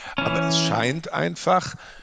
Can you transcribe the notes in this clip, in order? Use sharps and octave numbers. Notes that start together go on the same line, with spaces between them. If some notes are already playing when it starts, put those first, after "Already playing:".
E3 C#4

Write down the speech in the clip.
Aber es scheint einfach,